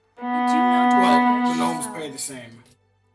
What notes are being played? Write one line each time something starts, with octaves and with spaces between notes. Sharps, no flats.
B3